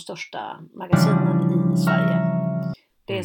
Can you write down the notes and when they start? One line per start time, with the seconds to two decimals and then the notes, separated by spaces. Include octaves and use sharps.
0.92 C#3 E3 F3 G3 C#4 D4
1.87 E5 A#5 C#6 F6